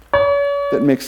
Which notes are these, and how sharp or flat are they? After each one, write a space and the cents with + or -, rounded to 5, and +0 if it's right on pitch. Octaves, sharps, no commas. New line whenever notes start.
C#5 +40